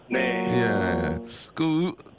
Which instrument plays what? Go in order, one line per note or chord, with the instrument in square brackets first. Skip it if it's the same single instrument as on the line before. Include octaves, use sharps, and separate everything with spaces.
[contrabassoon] A#2 [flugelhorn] F#3